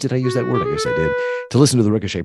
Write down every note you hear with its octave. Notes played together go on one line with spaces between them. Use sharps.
F#4
G4
G#4
A4
B4